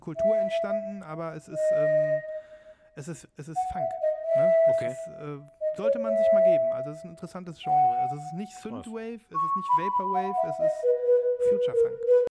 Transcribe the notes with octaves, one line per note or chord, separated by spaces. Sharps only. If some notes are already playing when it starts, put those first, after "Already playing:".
E5
D#5
F#5
E5
D#5
E5
D#5
C#5
E5
F#5
C#6
B5
B5
F#5
E5
D#5
B4
B4
B4
A#4
B4